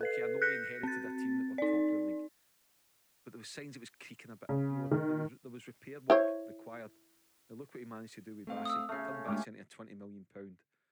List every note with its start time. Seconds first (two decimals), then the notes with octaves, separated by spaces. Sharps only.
0.01 A4 B4 C7
0.42 F#6 G6 A#6 B6 C#7
0.83 C4 A6
1.58 D#4 D5
4.49 C#3
4.91 D#3
6.10 E4 C5 C#5
8.47 A3 C4 F5
8.65 D#6 E6
8.89 C#3 A3 F6 C7
9.27 G#3 A3 C#4 D4 G4